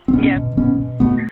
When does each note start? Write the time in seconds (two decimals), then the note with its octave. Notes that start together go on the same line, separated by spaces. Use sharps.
0.08 C4
0.13 B2 B3 C#4
0.36 B2
0.57 B2 B3 C#4
0.78 B2
1.00 B2 A3 B3